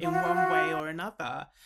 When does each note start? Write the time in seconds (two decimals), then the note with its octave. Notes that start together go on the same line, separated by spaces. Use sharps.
0.01 F4
0.12 F#4
0.23 F4
0.34 F#4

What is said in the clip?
in one way or another.